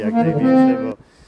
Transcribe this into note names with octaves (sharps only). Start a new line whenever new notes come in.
A3
A#3
E3
D3
C4